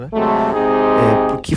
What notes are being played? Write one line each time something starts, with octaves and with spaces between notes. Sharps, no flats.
C3 F#3 G#3 A3
C3 G#3 C4 D#4 G4 G#4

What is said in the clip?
né? É, porque